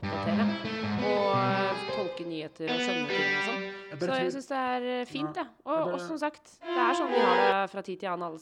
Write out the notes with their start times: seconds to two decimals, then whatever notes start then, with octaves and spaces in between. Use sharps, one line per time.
0.03 G2
0.27 G#2
0.48 E4
0.65 A3
0.83 G#2
0.99 B3
1.17 A4
1.34 B2
1.50 G3
1.72 G#4
1.89 C5
2.69 B3
3.10 G3
6.62 E4 F4
7.08 B3 G4 G#4 A#4 B4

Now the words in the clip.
oppdatere. Og eh, tolke nyheter og skjønne ting og sånn. Så jeg syns det er fint, fint, Ja. Og, og som sagt, det er sånn vi har det fra tid til annen, alle